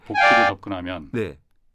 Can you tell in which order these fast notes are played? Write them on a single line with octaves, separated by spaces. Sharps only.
G#5 G5 F5 D5